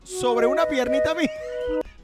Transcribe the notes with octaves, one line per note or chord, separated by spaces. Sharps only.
F#4
D#5
B4
D#5
D#5
B4
D#4